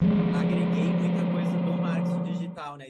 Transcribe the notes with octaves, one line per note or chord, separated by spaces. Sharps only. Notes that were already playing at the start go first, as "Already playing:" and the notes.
F3 G3 G#3